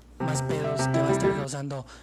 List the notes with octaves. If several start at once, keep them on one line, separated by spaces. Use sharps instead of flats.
C3
C3
G3
E5
C3
E4
G3
G3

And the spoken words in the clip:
más pedos, te va a estar causando,